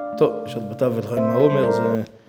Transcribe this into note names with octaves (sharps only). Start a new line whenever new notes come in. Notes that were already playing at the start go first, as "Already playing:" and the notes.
Already playing: D4 D5 F5
A3
C3
C3
C4 C5 E5
A4 C5
G3
A#4 D5